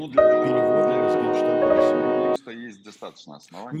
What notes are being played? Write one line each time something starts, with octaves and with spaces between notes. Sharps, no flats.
D#3 G#3 B3 D#4 F#4 D#5
C#5
D#5
C#5